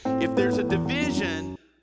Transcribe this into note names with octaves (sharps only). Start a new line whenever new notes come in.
A2 C4
A2
A2 B3
A2
E2
E2
F#2
F#2